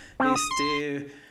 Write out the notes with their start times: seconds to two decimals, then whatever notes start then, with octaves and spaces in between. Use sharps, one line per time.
0.20 C4
0.36 D#6
0.51 C6